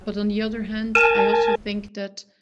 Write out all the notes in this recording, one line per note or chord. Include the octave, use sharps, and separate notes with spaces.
A#4 G#5 A5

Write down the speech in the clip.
But on the other hand, I also think that